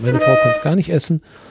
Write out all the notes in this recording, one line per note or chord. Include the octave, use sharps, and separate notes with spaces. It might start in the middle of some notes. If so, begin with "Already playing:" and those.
B4
D#4
D#5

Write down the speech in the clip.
Meine Frau konnte es gar nicht essen